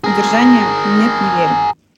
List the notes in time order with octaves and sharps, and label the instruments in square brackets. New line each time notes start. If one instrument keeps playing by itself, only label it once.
[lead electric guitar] G#4 A#4